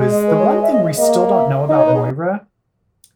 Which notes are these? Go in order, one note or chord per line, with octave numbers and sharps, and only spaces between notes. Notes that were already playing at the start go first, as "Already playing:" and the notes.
Already playing: G#3
D#5
B4
C#5
D#5
E5
D#5
A#3 D#5
E5
D#4 D#5
C#5
B4
G#4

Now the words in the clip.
Is the one thing we still don't know about Moira?